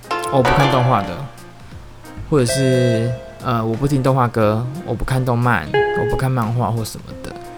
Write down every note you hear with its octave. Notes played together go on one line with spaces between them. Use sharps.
F4 A4
F#3 A3 B3 C#4 D4
D4 F4 D5 G#5
G1
F3 C5 E5
G#4